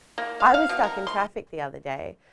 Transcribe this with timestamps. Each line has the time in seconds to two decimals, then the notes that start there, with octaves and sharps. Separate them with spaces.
0.18 A#3
0.40 F5
0.54 F5
0.69 B2
0.83 A#4
1.07 C6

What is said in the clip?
I was stuck in traffic the other day,